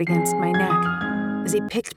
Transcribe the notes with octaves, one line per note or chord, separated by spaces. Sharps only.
F3 C4 G#4 C7
G#6
D#6
F6
G#2 G#3 C4 D#4 G#6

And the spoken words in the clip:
against my neck as he picked